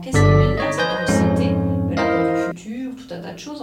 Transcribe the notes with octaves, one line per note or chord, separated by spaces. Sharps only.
G1 D3 A4 D5 B6
D#4 C#5 D#5
B4 C5 D#5 G#5 G6 A#6
F2 G#2 C#4
E4 A#4 C5 D#5 F5